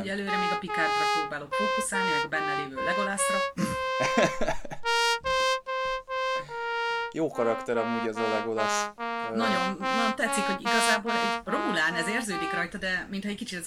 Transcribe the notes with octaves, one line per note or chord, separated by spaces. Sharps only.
G#4
G#4
C5
A#4
G4
C5
C#5
C5
A#4
C5
C5
C5
A#4
C4
A#3
A#3
G#3
A#3
C4
C4
C#4
A#3
A#3
G#3
A#3
G4